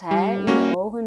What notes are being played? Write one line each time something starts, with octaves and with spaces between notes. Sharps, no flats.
G3
A#3 C#4 F#4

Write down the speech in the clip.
hij in de ogen